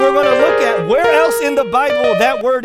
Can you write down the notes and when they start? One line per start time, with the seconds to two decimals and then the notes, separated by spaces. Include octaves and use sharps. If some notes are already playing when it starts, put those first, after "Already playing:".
Already playing: G4
0.23 D5
0.31 C5
0.40 A#4
0.48 G#4
1.04 A#4
1.90 D5
2.04 D#5